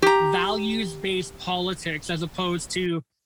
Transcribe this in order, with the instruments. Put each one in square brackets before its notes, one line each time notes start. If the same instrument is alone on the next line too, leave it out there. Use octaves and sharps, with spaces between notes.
[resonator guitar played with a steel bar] G4 A#5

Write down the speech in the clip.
values based politics as opposed to